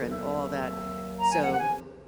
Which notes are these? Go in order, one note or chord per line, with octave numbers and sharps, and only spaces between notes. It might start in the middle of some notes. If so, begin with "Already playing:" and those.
Already playing: D#2 D#3 F#3
E5
A#5
G#5
F#5
F#5
G#5